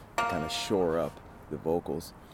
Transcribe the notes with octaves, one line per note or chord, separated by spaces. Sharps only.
A#3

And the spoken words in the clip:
to kind of shore up the vocals,